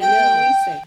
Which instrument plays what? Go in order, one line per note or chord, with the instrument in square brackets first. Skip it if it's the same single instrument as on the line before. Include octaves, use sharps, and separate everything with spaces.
[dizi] G5